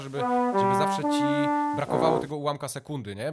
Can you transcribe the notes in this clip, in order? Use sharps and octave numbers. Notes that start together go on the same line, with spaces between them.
B3
G3
D4
B1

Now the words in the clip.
żeby, żeby zawsze ci brakowało tego ułamka sekundy, nie?